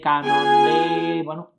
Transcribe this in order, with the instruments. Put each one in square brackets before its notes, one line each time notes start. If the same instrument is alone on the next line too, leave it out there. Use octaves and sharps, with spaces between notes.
[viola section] B3 F4 G#4 G#5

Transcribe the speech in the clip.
Canon, de, bueno,